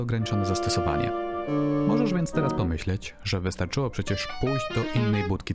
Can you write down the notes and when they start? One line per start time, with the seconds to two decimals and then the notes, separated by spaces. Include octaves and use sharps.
0.23 F#2 G#3 F4 D5
1.48 D3 C#5
2.33 D#2 F#3 D#4
4.08 D5
4.30 F#5
4.47 D#5
4.71 F4
4.83 D#4
4.97 G#3
5.14 G#4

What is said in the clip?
ograniczone zastosowanie. Możesz więc teraz pomyśleć, że wystarczyło przecież pójść do innej budki